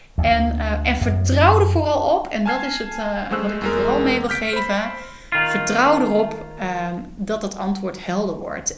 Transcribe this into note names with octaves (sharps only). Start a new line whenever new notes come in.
D2
F#2
G#5 A5 F6 G#6 C7
G#3 A3 C5 E6 F#6
E2 G#3 A#4
F6 G6 B6 D7
C5 B5
D#3 F4